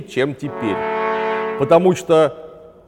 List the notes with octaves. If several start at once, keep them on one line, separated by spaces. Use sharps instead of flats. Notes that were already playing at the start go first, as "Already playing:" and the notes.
C#3 F#3 A3